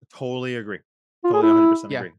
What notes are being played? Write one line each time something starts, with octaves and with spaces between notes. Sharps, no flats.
F4
G#4
E4